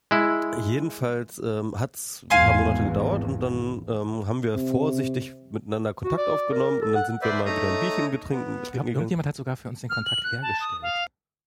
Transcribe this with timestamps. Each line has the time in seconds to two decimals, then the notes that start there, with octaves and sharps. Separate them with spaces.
0.11 G#3 E4
2.30 G#1 E2 F5 G#5 C6
4.56 C3
6.04 F#4
6.17 D5
6.52 A#4
6.82 A4
6.95 F#5
7.22 B4 C5 D5 E5
7.45 A3 D#4 C#5 A#5 D#6
8.32 B3
9.90 F6
10.06 F#7
10.24 F#6
10.42 A5
10.61 D#6
10.83 F5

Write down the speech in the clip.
jedenfalls ähm, hat es ein paar Monate gedauert und dann ähm, haben wir vorsichtig miteinander Kontakt aufgenommen und dann sind wir mal wieder ein Bierchen getrinken. Ich glaube, irgendjemand hat sogar für uns den Kontakt hergestellt.